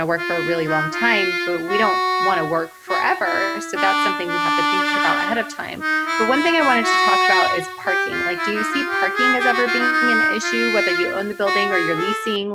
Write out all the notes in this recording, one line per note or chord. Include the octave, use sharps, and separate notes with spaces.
F4
D#4
F4
F#4
F#4
E4
D4
D4
D#4
E4
E4
E4
F#4
G4
F4
E4
D#4
F4
G4
G#4
G4
F#4
F4
D#4
D#4
F4
F#4
G#4
A4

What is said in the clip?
to work for a really long time, but we don't want to work forever. So that's something we have to think about ahead of time. But one thing I wanted to talk about is parking. Like, do you see parking as ever being an issue, whether you own the building or you're leasing?